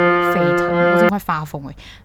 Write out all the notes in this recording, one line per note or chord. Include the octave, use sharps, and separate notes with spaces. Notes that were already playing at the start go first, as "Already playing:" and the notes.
Already playing: F3
F3
F3